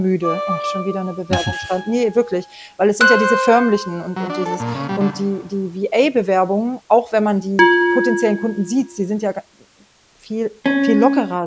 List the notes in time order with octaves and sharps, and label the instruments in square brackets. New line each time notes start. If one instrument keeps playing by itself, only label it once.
[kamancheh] D5 [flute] D6
[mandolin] G#5
[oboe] C5 [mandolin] F#6
[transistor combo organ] F#3
D4
A4
A#2
C#3
G3
D3
[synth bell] F4
[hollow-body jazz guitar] C#4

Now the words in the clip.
müde. Oh, schon wieder eine Bewerbung schreiben. Nee, wirklich. Weil es sind ja diese förmlichen und, und dieses, und die, die VA-Bewerbungen, auch wenn man die potenziellen Kunden sieht, sie sind ja viel viel lockerer,